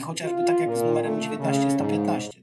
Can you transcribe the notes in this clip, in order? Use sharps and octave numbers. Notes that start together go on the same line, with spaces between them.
F4
A#2
A3
C#3
G#2